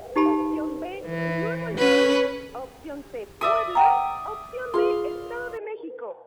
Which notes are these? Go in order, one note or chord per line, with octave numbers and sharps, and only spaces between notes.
D#4 G4 A5 B5
E3
C#4 B4
D5 E5 D#6
F#5 G5 A#5
F4 G#4 F5 C6